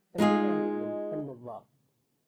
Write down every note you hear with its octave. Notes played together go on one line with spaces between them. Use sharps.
G#3 D#4 F4 G#4